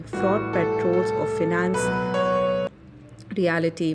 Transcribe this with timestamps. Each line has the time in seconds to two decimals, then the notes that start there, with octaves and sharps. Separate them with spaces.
0.13 A2 E3 G3 F#4
0.53 A4
0.93 A4
1.74 B2 F#3 B4
2.14 C#5